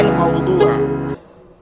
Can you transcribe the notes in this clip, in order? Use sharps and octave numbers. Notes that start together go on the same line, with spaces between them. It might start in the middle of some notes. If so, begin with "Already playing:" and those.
Already playing: C#2 C#3 E3 B3 G#4
G#4